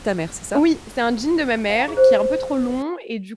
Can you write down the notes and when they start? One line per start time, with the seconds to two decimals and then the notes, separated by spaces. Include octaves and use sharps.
1.70 F5
1.79 A#5
1.88 G#4
1.97 C5